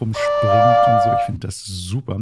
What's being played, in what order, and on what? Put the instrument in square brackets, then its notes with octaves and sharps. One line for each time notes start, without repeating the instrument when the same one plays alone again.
[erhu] D5
[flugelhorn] F5